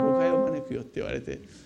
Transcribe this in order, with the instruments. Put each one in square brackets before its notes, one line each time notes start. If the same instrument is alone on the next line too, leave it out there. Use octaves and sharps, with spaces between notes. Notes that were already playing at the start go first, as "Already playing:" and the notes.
Already playing: [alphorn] C4